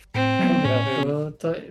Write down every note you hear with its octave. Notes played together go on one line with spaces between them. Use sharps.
A2 C4
F#3 B3
A2 C#4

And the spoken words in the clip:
Dobra, to, to,